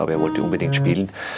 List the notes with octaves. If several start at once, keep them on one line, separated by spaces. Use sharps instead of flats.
D#4
C#3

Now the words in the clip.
aber er wollte unbedingt spielen